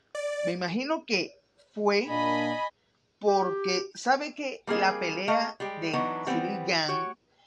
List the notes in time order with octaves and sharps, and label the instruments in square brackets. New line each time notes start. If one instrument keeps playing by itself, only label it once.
[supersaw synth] D5
[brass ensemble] A#2 A#3 D4 [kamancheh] D#5 G#5 [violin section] B5
[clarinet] G4
[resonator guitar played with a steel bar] G3 A#3 C4 G#4 D#5
A3 D#5 F5
G3 G#3 G4
E3 F#3 B3 D4 D#4
E3 G3 B3 C4
F#4 G4 C#5